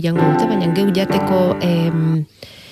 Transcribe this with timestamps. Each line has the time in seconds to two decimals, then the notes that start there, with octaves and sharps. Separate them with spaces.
0.16 D3 F3 C4
1.10 G2 D3 G3